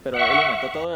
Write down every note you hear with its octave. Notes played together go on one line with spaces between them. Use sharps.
E5 F#5 C#6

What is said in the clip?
Pero él inventó todo.